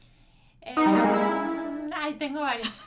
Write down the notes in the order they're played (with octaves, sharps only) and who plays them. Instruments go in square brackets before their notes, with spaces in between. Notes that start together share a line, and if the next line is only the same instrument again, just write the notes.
[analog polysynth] D#4
G3
A#3
G#3
E4